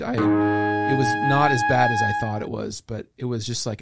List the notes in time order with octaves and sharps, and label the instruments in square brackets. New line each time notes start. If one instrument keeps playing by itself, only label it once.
[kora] G#2 [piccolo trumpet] G#5